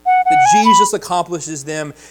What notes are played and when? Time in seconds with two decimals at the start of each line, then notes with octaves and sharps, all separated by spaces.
0.06 F#5
0.25 F#5
0.45 G#5
0.65 B5